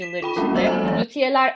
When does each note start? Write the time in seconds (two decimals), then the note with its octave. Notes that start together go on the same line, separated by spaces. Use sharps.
0.01 B6 E7
0.22 F4 G5 B5
0.36 G3 G#3 A#3 C#4 F#4
0.55 F#3 G3 C5 A#5 E6 A6
0.66 A4 F#5 G#5 A#5
0.84 E3 F#3 G3 C#5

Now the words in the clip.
yıllar içinde? Lüthiyeler